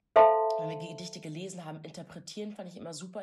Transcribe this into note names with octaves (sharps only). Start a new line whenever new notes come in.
A4 C5 E5 F5 A5 C6